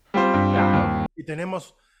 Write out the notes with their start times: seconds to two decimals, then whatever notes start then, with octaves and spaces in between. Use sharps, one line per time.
0.14 G3 C4 F4 C5
0.34 G2
0.54 G3 C4 F4 C5
0.73 D#2